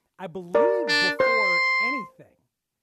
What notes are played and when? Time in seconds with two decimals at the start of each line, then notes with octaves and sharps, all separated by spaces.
0.55 A#4 D5
0.88 D4
1.20 C5 C6